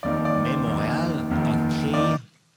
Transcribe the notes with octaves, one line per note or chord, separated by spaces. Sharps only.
F1 D#2 D#3 D5
D5
C5
F1 D#2 D#3
F1 D#2 D#3
D#3 D5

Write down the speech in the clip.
Mais Montréal a créé